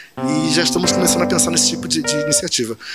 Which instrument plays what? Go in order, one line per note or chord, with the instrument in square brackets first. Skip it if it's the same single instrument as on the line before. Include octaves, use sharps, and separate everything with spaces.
[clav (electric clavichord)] C3 [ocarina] B3
[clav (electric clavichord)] G2 D3 C4
[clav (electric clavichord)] A#4 [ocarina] D5